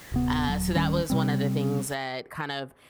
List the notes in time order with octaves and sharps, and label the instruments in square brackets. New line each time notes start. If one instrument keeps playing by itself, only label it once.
[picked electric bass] D1 C3 B3
D#1 F#3
D1 D#3 G3 C#4
C3 G3 C4